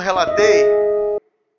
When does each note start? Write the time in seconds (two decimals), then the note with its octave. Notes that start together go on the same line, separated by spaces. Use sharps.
0.16 E5
0.27 D#5
0.39 G#4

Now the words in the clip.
relatei,